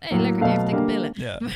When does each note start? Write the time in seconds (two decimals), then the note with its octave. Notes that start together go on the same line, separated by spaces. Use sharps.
0.11 A2 F#3 A#3
0.41 B2 F#3 A3 F5
0.72 D3 G3 A#3